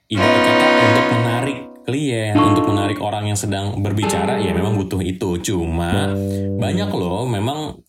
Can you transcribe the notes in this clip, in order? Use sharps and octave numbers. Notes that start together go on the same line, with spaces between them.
B3 C#4 D#4 F4
D4 D#4 F4 A4 C#6
G3 G#4 A4
G2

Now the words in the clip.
ibarat kata untuk menarik klien untuk menarik orang yang sedang berbicara ya memang butuh itu. Cuma banyak loh memang